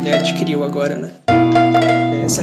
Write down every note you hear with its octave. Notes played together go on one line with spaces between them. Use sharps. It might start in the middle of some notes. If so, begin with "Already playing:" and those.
Already playing: D3 F3 C4 E4
E5
B2 A3 E4 F5
F5
F5
E5
F5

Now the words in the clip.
ele adquiriu agora, né? Essa